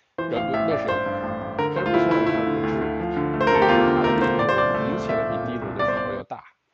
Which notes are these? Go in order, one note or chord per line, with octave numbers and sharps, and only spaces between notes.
E3 C5
A1 F5
A1 E5
A1 D5
G2 C5
G2
A1
A1
D3 A#4
D2 C5
F4
D2 E4
A3 E4
A3 E4
D3
D2
D2
F3
D3
A3
C5
A#4
A3 A4
G4
E2 F4
D3
A3 A#4
D3 C5
A#2 D5
C5
C2 D5
A3
C2
C2 E5
A#2
A#2
C2
G1 D5
C5
D5